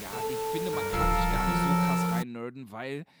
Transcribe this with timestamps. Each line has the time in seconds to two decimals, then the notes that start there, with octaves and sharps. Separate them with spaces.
0.13 A4
0.73 G2 A#4
0.93 D1 G2 F3 A4 A#4 F5 E6
1.30 F#3
1.47 F3